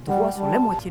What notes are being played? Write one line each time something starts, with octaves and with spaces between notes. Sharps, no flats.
G3 F#5
G3 A5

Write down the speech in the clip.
droits sur la moitié